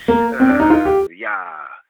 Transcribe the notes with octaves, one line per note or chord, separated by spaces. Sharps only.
A#3
C4
D4
D#4
F4
G4